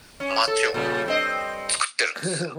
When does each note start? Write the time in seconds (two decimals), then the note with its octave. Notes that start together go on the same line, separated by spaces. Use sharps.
0.20 C#4
0.48 A4
0.74 A#2 C#3 G3
1.06 G2 C4 D#5